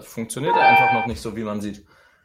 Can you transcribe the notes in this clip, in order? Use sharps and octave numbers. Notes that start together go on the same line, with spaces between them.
A#4
A5
G5